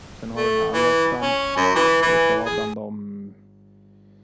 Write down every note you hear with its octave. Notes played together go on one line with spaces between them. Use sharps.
A3
E3
C#4
F#2
E3
E3
G#4